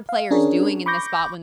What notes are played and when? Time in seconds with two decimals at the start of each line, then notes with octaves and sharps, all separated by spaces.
0.09 F5
0.31 C#4 D4 G#4 A#4 C#5
0.86 B5 C#6 D6 G6 A#6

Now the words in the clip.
players doing in this spot when